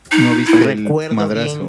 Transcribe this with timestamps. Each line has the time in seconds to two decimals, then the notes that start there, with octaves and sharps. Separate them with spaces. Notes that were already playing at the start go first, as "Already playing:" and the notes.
0.12 D#4
0.47 E4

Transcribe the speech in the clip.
No viste el recuerdo madrazo.